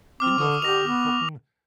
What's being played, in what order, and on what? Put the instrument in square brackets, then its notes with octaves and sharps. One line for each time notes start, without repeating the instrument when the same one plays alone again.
[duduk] C4 [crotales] D6 F6 F7
[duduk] D3 [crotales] C#6 D#6
[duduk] G4 [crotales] A#6 F7
[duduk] B3